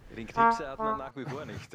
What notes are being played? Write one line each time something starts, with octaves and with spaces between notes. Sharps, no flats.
A#3
A3